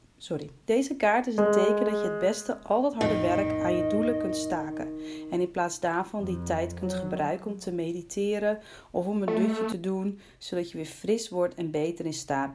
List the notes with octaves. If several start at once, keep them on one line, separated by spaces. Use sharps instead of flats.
G#3
A#1 F2 A2 D#3 D#5
F2
F#3
A3